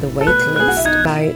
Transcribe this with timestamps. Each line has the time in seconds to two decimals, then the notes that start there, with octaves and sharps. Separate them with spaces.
0.21 A4
0.27 B4 F#6
0.56 G#4 F#6
0.68 F#4
0.77 E4
0.85 D#4 G#6